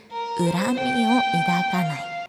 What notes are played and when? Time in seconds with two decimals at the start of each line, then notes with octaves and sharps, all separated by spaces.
0.13 A#4
0.46 C5
0.77 G5
1.74 F5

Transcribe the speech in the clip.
恨みを抱かない。